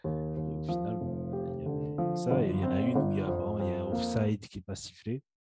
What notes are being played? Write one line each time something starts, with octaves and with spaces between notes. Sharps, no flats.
D#2
D#2
F3
F1
G4
D3
F3
G1
C4
G1
F2
F2
A#3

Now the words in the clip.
Et au final, bon, ben, il y avait il y avait ça. Et il y en a une où il y a, apparemment, il y a un offside qui n'est pas sifflé.